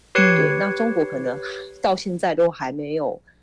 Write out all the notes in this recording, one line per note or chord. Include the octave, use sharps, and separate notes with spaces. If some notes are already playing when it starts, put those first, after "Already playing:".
G4 B4 C#5 G#6 C7 C#7